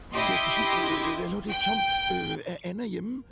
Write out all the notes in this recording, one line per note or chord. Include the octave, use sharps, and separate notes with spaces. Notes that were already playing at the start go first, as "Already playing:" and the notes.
E4 G4 D#5 C6
G5